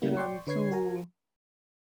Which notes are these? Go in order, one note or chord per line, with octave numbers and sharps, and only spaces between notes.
C#3 G3 A3 A#3 E4
D5 G5 C6 C#6
D3 B4 C#5 G#6 C7
F#4 A#4 G#5 A#5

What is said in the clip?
ähm, zu,